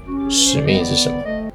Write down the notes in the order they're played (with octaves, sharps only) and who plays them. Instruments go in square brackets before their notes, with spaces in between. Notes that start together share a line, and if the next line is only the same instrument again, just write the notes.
[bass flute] C#4 [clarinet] F#4
[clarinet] G4
G#4
B4
C5
D5
[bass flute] B3 [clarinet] D#5
[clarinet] D5
[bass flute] A3 [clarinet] D#5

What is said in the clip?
使命是什么，